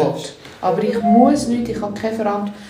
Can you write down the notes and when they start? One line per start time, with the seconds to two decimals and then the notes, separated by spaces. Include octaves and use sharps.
0.68 B4
0.76 A4
0.85 B4
0.94 A#4
1.03 F5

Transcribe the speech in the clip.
darfst. Aber ich muss nichts, ich habe keine Verantwortung.